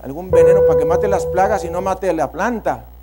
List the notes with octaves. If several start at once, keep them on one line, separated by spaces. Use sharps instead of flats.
D#2 B4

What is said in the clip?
algún veneno para que mate las plagas y no mate la planta.